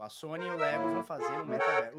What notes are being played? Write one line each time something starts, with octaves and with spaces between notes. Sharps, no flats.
A#4 C5
A#4 E5 E6
A2 A#3 E4
F4 G#4 A4
B2 A3
A4 A#4 C#5 F#5 G5